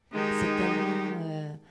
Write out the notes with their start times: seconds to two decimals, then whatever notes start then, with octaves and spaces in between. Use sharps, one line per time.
0.13 D#3 G#3 D#4 G4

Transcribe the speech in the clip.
c'est tellement. Euh,